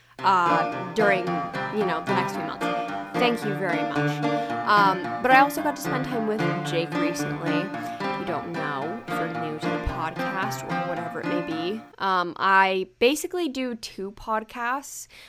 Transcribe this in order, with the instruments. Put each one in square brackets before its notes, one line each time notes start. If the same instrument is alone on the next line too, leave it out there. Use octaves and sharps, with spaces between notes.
[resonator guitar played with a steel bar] C3
F3 A#3 D4
C3
F3 A#3 D4
F2
C3 G3 C4
F2
C3 G3 C4
G2
F3 A#3 D4
G2
F3 A#3 D4
D3
A#3 D4
D3
A#3 D4
A#2
F3 D4
A#2
F3 D4
G2
D3 F3
G2
D3 F3
D3
F3 D4
D3
F3 D4
A#2
G3 C4
A#2
G3 C4
A#2
F3 A#3 D4
A#2
F3 A#3 D4
C3
F3 C4
C3
F3 C4
A#2
F3 D4
A#2